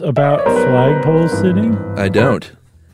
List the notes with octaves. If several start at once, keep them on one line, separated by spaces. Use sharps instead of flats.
E5
D#5
D5
C#5
B1 B2 G3 A#4 C5
B4
A#4
B4
G#1 G2 E3
D3 B4